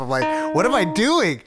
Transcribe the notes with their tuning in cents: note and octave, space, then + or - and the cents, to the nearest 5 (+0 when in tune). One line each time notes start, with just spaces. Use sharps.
D#4 +0 A#5 +0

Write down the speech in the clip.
I'm like, what am I doing?